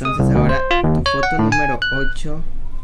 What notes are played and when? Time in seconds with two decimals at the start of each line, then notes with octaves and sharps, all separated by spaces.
0.05 D#6
0.19 C2
0.35 D2
0.49 C5
0.71 F4
0.84 D#2
1.06 C#5
1.23 F#5
1.39 A2
1.52 G#5
1.82 F#6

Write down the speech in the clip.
Entonces ahora tu foto número 8.